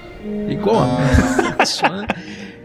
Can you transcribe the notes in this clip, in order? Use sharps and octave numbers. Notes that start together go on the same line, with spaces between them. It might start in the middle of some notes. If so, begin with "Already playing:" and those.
G#3
B2 C4